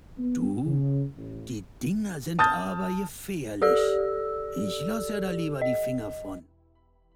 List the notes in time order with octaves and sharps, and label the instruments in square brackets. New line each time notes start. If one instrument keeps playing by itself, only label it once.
[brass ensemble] B3
C#3
A1
[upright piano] A5 D#6 F6 G6 A6
[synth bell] G4 A4 D5 E6
D#5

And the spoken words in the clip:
Du, die Dinger sind aber gefährlich. Ich lasse ja da lieber die Finger von.